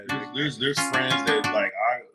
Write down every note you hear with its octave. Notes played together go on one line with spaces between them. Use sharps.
D4 F#4
C#4 F4
D4 F#4
C#4 F4
B3 D4
D4 F#4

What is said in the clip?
There's there's, there's friends that like I